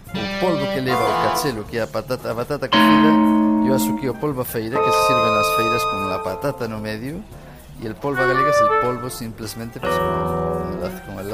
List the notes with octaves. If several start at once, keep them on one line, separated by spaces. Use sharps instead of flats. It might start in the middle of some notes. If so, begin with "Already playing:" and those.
G3
A3 B3 F4 F5
B4 E5
A3 D#4 C#5 C6
A4 C5 D#5 D#6
F#4
D5
A4
E2 F#3 F#4 B4 C#5 A#5 D6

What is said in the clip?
o polvo que leva o cachelo, que é a patata, a batata cocida, eu acho que o polvo feira, que se sirve nas feiras con la patata no medio, y el polvo galega es el polvo simplemente pues, con, el, con, el, con el